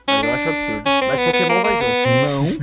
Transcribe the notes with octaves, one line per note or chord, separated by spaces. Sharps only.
C#4
D4
C#4
C4
B3
B3
A#3
A#3
B3
C4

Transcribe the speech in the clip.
Mas eu acho absurdo. Mas Pokémon vai junto. Não.